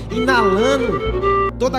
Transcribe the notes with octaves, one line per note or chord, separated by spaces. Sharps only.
G4
A4
F#4
G4
A4
A#4
G4
A4
F#4
G4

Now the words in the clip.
inalando toda